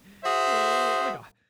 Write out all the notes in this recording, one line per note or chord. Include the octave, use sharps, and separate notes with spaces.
F#4 G#4 C5 E5